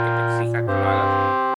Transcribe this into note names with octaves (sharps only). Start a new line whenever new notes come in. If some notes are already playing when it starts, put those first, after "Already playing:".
Already playing: A#2 F4 A#4 G5
G2 C4 G4 C5
G2